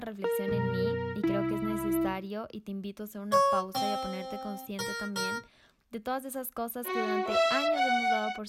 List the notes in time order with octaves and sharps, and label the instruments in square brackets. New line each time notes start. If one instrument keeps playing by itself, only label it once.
[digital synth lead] A#4
[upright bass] F#2 B2
[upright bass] C2 [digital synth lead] E4
[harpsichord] C#5
C4
A#4
A#4
[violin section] F#4
E5
F#5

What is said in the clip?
reflexión en mí y creo que es necesario y te invito a hacer una pausa y a ponerte consciente también de todas esas cosas que durante años hemos dado por